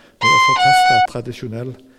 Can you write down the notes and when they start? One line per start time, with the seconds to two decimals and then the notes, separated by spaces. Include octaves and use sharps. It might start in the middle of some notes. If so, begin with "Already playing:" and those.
0.22 C6
0.59 F#5